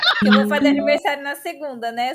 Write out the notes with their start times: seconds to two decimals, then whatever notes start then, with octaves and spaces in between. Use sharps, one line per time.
0.22 G#3
0.61 C#4
0.79 E5